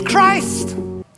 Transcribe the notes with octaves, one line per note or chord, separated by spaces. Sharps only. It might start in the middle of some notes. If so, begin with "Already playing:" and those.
Already playing: C3 F#3
A#3
F#3
F#2
F#3
F#3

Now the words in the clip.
Christ.